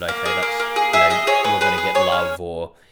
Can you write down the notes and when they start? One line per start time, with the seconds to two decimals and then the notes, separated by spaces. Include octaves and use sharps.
0.08 A#3
0.26 G#4
0.43 A#3
0.60 A#3
0.76 G#4
0.93 G#4 E5
1.10 G#4 D#5
1.27 G#4 C#5
1.44 G#4 B4
1.61 G#4 B4
1.78 G#4
1.95 G#4 C#5
2.12 C#4